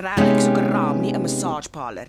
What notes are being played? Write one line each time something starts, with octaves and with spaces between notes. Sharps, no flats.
C3 G#3 B3 C#4 D#4 G4